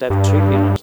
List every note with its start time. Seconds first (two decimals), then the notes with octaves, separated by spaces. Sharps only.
0.10 G2